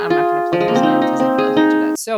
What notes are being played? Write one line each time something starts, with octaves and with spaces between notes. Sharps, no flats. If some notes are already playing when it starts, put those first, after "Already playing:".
Already playing: G#4
F4
F3
G#3
A#3
C4
D#4
D#4
C4
G#4
D#4